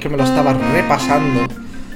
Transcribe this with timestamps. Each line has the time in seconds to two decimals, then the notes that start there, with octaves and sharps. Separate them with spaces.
0.18 C4
0.59 A#3 D#4
0.97 C4 F4